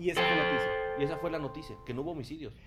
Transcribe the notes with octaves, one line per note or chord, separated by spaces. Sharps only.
A4 C5 G5